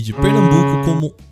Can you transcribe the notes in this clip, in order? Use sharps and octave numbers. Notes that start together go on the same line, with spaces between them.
C#3